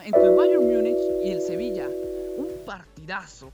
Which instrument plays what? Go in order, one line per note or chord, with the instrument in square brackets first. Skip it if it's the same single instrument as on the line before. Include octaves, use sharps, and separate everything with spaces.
[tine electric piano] E4 F#4 B4 D5 E5